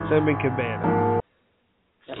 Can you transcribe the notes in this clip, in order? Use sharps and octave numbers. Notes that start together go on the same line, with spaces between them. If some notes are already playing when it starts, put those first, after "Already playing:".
Already playing: A1 G#2 E3
G#2 F3 A#3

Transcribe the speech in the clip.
Them and Cabana.